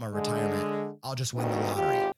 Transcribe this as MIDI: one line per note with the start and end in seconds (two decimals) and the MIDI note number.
0.14 0.91 50
0.14 0.91 56
1.36 1.73 38
1.36 1.73 43
1.36 1.73 47
1.36 1.73 51
1.76 2.09 32
1.76 2.09 65
1.76 2.09 67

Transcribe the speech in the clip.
my retirement. I'll just win the lottery.